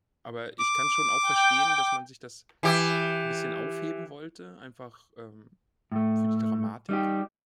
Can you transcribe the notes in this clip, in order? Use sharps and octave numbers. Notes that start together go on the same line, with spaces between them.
D6
G5
E3 G4
A2 A3
G3 D#4 G4